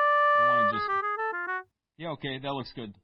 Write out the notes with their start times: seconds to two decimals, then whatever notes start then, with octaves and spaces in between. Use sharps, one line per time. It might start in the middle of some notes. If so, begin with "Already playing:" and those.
Already playing: D5
0.73 G#4
0.88 G4
1.02 G#4
1.17 A4
1.33 F4
1.47 F#4